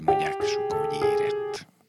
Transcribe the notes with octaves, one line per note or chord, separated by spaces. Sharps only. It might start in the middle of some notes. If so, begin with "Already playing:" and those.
G4
G#4
A4
G#4